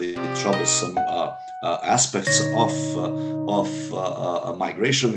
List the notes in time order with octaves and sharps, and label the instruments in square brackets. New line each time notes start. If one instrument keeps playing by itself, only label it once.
[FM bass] C3 [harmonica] F3 D5 [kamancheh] G4
[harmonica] D#4 A#4 [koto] D#5
[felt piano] F#5
[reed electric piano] A#2 D3 [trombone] D#4 [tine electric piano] C#5 [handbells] A#6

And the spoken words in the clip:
the troublesome uh, aspects of of migration